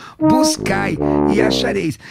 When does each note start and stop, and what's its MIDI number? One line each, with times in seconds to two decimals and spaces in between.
0.21 0.47 63
0.57 0.88 32
0.98 1.34 38
1.34 1.71 36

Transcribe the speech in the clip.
Buscai e achareis.